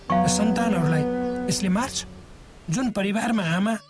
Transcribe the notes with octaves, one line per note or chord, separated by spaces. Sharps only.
F2 F#3 B3 F5 C#6